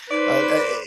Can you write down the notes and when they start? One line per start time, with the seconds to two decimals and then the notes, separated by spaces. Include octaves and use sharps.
0.11 D#4 B4 C5 D5